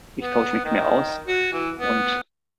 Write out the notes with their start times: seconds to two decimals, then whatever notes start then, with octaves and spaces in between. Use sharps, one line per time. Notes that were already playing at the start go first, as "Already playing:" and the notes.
0.22 B3
0.65 D#3
1.27 F#4
1.53 E3
1.78 B3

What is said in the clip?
Ich tausche mich mehr aus und